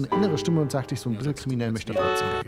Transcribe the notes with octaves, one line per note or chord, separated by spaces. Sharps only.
G#2 G4 B5
F#4 A4 C#5 D#6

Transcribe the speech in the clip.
eine innere Stimme und sagt sich, so ein bisschen kriminell möchte er trotzdem gern